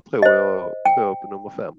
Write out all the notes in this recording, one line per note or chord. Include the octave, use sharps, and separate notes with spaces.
C5 D#5
G5